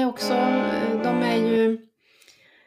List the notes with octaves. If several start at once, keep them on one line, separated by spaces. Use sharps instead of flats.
G#3 C4 D4
F3 D4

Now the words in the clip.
är också, eh, de är ju